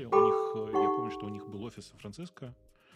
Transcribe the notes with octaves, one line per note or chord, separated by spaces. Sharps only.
G4 A4 G5 B5 D6
D#4 G4 F#5 C#6